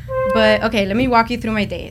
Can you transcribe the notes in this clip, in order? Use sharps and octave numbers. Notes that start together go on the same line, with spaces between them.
C5